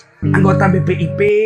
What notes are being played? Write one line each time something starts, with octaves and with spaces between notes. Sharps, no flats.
G2 D3 G3
C#5